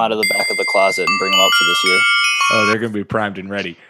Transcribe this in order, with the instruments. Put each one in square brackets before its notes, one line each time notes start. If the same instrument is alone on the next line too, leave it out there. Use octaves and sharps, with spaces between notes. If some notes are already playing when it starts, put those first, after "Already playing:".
[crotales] C7
D6
F#7
F6
C#7
D#7
C#6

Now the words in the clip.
out of the back of the closet, and bring them up for this year. Oh, they're going to be primed and ready.